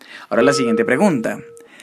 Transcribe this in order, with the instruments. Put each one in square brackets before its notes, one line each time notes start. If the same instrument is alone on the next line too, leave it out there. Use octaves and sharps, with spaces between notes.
[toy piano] A#4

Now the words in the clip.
Ahora la siguiente pregunta.